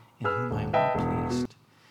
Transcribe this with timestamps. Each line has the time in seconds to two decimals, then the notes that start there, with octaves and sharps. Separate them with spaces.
0.24 G#4 B4 E6 F6
0.51 D#1
0.73 B4 D#5 E5 G5 A5
0.95 E1 E2
1.30 B2